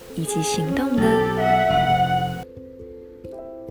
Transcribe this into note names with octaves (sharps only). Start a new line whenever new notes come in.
G#4
C#4
B1 G4 A4
E5 F#5
F1 F#5